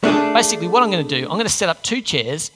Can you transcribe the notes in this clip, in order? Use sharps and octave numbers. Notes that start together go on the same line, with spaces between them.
A3 D4 G#4 A4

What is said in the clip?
basically what I'm going to do, I'm going to set up two chairs.